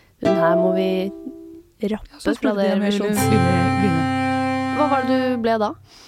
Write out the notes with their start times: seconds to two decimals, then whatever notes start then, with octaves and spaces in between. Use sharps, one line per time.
0.25 E4 G4 E5
3.17 G2 C3 C4 A4